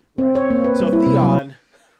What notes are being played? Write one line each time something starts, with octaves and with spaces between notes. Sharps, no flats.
C4
C#5
A#3
B4
G3
E4
C3
F#3